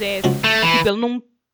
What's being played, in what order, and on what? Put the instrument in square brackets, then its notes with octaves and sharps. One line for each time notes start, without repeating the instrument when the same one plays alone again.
[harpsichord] C#3 F3 G#3 C#4 F#4
[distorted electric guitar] A3
E3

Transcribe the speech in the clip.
É, tipo, ele não,